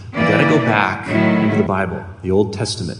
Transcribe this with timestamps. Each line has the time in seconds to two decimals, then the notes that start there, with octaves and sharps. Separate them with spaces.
0.17 E3 A#3 D5
1.08 A2 D#3 F#3 E4